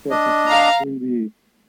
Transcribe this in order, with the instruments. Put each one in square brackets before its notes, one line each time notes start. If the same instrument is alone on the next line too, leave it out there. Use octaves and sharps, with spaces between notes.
[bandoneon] D4 D#5
[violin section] F5 A#5